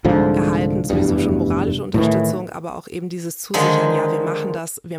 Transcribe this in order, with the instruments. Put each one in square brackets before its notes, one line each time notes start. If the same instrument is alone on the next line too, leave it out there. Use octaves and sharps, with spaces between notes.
[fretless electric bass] C2 G#2 D3 F3
F1 E2 G2
A2 D#3 E3
[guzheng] D3 D#3 F3 G#3 D#4